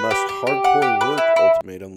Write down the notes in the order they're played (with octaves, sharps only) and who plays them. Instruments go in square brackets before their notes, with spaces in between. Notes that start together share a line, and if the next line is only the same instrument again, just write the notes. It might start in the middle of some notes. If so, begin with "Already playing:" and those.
Already playing: [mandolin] B4
G4
G4
G4
F#5
G4
B4
E4
E4